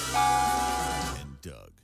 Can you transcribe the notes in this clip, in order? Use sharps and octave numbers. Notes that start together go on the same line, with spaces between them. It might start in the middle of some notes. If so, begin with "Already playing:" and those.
F#5 G#5 D6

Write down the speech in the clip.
And Doug.